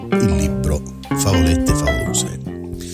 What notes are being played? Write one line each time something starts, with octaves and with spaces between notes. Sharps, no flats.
G3
C#3
C4
D3
E5
B1